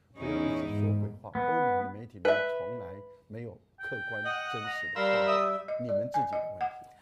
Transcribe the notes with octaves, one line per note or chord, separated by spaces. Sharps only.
E2 C#4 D#4 E4
G#2
B3
B4 E5
G5
D#5 F#5
A#5
G3 A#4 F5 B5 C6 E6
E5 D#6
D#5
D5
G#5
D#5
F#5